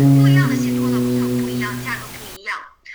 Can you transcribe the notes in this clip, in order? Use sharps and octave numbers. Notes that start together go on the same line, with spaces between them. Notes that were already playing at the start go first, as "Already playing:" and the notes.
Already playing: C#3
B2